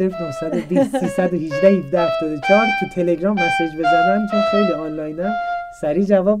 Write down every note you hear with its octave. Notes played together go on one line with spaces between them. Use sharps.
E5
C#5
C#5
E5
G5
G5
F5
E5
F5